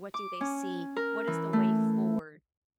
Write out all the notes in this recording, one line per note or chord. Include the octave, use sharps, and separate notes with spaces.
D6
C#4
A#4
E3
A3